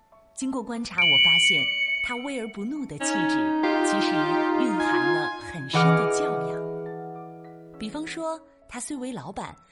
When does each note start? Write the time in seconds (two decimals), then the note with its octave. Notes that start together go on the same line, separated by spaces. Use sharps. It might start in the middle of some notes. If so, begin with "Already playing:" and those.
0.98 C#7 D7 F#7
3.00 C#4 D#4
3.63 F4 G4
4.80 G#5
5.73 E3 G#4 D#5 F#5 D6 F6